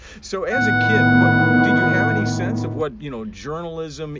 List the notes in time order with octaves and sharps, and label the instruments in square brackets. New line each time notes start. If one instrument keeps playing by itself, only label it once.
[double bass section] A2 D#3 B3 [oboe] F#5